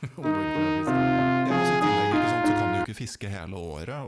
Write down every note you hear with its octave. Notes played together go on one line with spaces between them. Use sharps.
D#3 D#4
D#3
C3 F4
C3
F3 G#4
G#2 G#4
D#4 F4
G#2